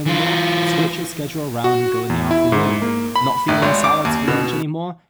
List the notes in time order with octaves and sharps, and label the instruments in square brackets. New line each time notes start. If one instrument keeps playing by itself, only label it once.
[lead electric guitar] E3 F4
[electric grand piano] F#4
E2
E4
G#2
A#3
B5
[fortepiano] A1
G#1
D6
D#2
B2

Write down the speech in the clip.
anymore? Switch your schedule around and go in the afternoon. Not feeling salads for lunch anymore?